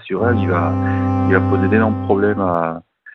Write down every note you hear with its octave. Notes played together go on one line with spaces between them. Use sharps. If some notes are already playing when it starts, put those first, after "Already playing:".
G2 C4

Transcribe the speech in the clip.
sur elle, il va il va poser d'énormes problèmes à